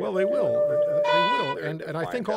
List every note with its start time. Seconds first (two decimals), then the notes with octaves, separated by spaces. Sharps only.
0.14 D5
1.05 B4